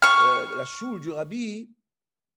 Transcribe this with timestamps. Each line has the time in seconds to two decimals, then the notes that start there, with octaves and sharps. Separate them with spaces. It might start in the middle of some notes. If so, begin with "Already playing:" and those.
0.02 C#6 F6